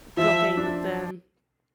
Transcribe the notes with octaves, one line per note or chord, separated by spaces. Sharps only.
F3 E5
D4